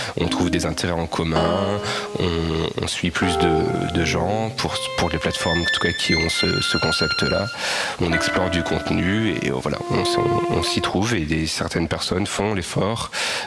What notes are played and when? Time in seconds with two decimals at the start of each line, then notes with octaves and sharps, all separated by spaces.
0.21 C4 D#4
1.36 G#3
3.22 G4 A4 F5 G5 E6
3.68 F5
3.92 C3 A#3
4.68 C5
5.32 A6
6.04 C7
6.36 F6
8.10 D4 E4 F#6 B6
9.78 F4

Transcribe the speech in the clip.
on trouve des intérêts en commun, on, suit plus de, gens pour, pour les plateformes en tout cas qui ont ce, concept-là. On explore du contenu et voilà, on, s'y trouve et certaines personnes font l'effort,